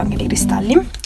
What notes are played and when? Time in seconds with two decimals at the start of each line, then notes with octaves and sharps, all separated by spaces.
0.02 F2 G#3 C4
0.07 D3
0.22 B3 D4
0.41 G3 B3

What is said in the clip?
anche dei cristalli,